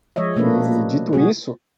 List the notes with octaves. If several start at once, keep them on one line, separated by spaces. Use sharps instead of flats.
F3 G#3 C#5 D#5 E5
B2 A3 A#3 C#4 D4 B4
B2 G3 F#4 G#4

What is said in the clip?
E dito isso,